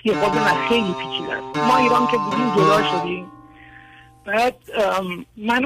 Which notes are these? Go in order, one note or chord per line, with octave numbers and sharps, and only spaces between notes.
D3
D3
C3
D3
C3
D3
D#3
D3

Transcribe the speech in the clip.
یه خورده نه خیلی پیچیده است. ما ایران که بودیم جدا شدیم. بعد من